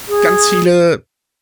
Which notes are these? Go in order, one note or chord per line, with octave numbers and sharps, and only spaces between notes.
G#4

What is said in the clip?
ganz viele